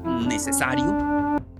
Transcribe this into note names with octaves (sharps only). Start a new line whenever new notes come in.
E4
D4
C#4
D4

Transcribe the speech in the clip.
necesario.